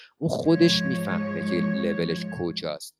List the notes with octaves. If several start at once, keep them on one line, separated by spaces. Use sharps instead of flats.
G#2 F3 G#3 C#5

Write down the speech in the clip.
اون خودش می‌فهمه که لولش کجاست.